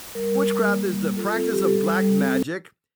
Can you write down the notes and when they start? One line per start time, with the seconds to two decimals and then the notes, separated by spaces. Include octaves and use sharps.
0.15 G3 A#4
0.32 G3
0.49 G3
0.67 A#3
0.83 G3
1.00 A#3
1.17 F4 A4
1.34 C4 A4
1.51 G3 G4
1.67 G3 A4
1.85 G3
2.02 G3
2.19 C4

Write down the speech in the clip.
Witchcraft is the practice of black magic.